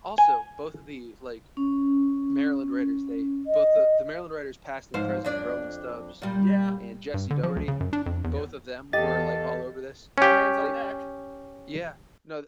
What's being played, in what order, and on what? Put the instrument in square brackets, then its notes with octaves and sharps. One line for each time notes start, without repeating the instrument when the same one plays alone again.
[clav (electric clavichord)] G#5
[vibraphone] C#4
[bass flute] D#5
[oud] G#2 F3 C5
F2 D4 D5
A#2 G3
[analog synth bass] G2
D3
F3
D2
C#3
F#2
D4
F2
E2
[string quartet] E2 A4 F5 [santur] G4 [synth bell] D#5 [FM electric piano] A6
[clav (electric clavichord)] C#4 G4